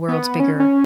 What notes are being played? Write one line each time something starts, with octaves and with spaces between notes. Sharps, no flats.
B3
C#4
C#4